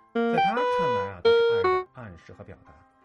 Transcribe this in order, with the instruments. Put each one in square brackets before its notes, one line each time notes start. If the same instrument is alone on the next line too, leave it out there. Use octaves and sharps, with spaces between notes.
[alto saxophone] A#3
G5
B4
A#4
F#4